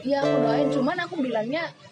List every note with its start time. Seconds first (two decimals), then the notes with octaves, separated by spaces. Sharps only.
0.22 D3 C5 D5 E5